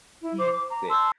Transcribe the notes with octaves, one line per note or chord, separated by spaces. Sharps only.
E4
C5 D6
D6
A#5
A5 C6 E6